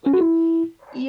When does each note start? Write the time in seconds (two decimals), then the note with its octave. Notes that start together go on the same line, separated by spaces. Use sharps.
0.06 C#4
0.14 F#4
0.21 E4